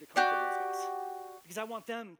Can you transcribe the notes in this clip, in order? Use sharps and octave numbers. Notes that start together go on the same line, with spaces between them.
F#4 G4 D5